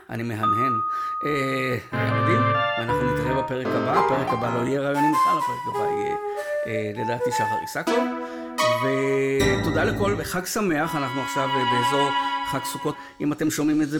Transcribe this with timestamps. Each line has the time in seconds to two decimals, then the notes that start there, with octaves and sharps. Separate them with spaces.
0.43 D#6
1.93 A2 C3 G#3 C4
2.11 D5
2.54 F5 A5
2.89 D2 B4
3.25 D#4
3.65 G#2 C3 A3
3.93 G4 G#4 A#4 B5 C6
4.12 A#1 E2
4.27 G5 C6
4.43 F1
4.95 A5
5.13 C6
5.40 B5
5.74 G#4
6.36 D5
6.97 A5
7.19 B4
7.30 A5
7.87 B3 E4
8.58 D#5 B5 C#6
9.40 A1 G2 G3 A#6 B6
10.85 C#4 B5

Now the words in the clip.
אני מהנהן. Uh, היה מדהים, ואנחנו נתראה בפרק הבא. הפרק הבא לא יהיה רעיון עם מיכל, הפרק הבא יהיה uh, לדעתי שחר איסקוב. ותודה לכל, חג שמח, אנחנו עכשיו uh, באזור חג סוכות, אם אתם שומעים את זה